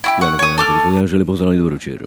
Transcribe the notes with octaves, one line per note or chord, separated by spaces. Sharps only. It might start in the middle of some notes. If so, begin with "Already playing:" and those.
E4 F#4 G4
F#5 C#6
C#5 D#6
A4 D6 F6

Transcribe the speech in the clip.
Janeza Janša. Gospod Janša, lepo pozdravljeni, dobro večer.